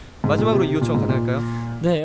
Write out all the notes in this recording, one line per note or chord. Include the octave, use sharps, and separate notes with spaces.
G#2
A#2
C3
C3
A#2
G#2
A#2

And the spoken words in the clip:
마지막으로 이 요청 가능할까요? 네,